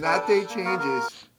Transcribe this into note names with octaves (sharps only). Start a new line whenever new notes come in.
D4 A4 B4 G5
A4
A#3
B3 F#4 A#4 F5
A#4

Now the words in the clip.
that day changes,